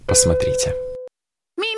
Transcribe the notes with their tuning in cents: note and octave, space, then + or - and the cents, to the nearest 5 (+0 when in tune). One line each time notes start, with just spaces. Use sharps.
B4 +45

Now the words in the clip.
посмотрите.